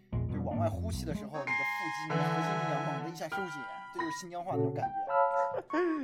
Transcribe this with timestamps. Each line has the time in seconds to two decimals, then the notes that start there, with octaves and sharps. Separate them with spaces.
0.13 A#1 E2 A#2 G#3
0.29 F2 B2 G3
0.51 G#2 A#3 D4
0.72 F2
0.93 B1
1.11 F#3 G#3
1.34 C4 D#4 C#5
1.47 G#5 A#5 C6 C7
2.10 D3 E3 E5 G#5
3.32 G5 B5 F6
3.99 B5 A#6
4.50 A#2 C#3 C#4 F#4 A4
4.82 G5
5.07 C#5 F5 A5 B5 E6 F6
5.70 C#6